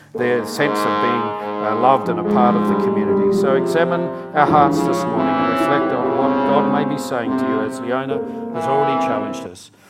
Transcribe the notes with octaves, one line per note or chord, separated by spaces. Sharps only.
G#2 A#3
G#2
G#2
F3
G#2 G#3
F3
G3
G#3
G#3
G3
F3
C3 F3
C#3 F3
E3
E3
C#3 F3
F3
E3 C4
C#4
E4
G4
C#3 F4
C4
G#3
C4
C3 C4
A#3
E3
C4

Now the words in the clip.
their sense of being uh, loved and a part of the community. So examine our hearts this morning and reflect on what God may be saying to you as Leona has already challenged us.